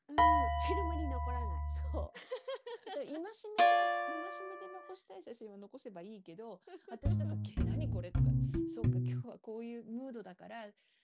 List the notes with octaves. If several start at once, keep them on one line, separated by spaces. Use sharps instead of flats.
D2 F5 B5
F4 C#5 D5
G#2
A1 D#2
A#1 C3
E4
B2